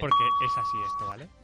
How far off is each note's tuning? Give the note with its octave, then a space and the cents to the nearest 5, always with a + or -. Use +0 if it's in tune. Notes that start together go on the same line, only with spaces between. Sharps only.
C#6 +30